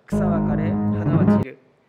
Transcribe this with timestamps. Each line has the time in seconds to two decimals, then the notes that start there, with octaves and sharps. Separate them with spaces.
0.12 G#1 G#3
0.32 G#2
0.53 G#2
0.73 G#2
0.94 G#2
1.06 D3
1.13 G#2 E3
1.20 F#3
1.27 G#3